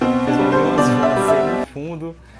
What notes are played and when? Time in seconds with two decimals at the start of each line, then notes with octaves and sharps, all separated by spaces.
0.01 B2 C4
0.27 D4
0.39 G3
0.52 C5
0.78 B2 D5
1.03 E5
1.17 G3
1.28 E5